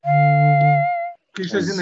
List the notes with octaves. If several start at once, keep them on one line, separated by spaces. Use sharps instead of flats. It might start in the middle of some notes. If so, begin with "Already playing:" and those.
D3 F5